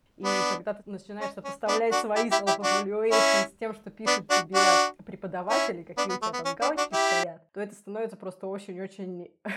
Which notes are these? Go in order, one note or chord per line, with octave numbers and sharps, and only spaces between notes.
B3 D4
C#4
C#4
B3 D4
D4 F#4
E4 G4
E4 G4
E4 G4
D4 F#4
C#4 E4
B3 D4
D4 F#4
D4 F#4
C#4 E4
B3 D4
B3
A3
B3
C#4
B3 D4
D4 F#4
E4 G4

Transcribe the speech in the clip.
И когда ты начинаешь сопоставлять свои self-evaluation с тем, что пишет тебе преподаватель, и какие у тебя там галочки стоят, то это становится просто очень-очень